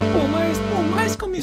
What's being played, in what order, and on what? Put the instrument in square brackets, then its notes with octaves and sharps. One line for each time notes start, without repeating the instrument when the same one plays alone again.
[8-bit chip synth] G2 A3